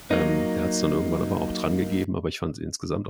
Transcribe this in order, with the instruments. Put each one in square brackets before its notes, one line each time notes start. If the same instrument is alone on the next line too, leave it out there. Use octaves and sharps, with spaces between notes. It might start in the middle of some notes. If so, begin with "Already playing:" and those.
[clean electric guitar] F#3 A#3 D#4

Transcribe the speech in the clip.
Ähm, der hat es dann irgendwann aber auch dran gegeben, aber ich fand es insgesamt